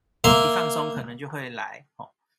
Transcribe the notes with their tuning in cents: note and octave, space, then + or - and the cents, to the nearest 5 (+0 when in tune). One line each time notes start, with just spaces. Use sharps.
A#3 +0 E5 +0 C6 +0